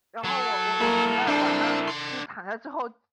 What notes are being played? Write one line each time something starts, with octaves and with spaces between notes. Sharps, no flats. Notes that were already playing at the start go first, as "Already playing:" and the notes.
F#3 A4
A#3 E4 A#4
C4 D4
D4 C6